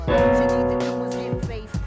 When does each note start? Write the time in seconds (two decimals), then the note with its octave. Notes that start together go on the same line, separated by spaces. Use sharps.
0.08 B2 F#3 A#3